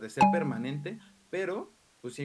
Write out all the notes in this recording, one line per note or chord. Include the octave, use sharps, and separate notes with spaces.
G3 G#5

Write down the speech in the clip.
de ser permanente, pero pues sí